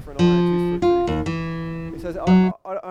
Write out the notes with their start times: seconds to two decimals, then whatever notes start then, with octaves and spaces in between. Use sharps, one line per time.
0.19 F3
0.82 F4
1.07 D#2
1.26 E3
2.27 F#3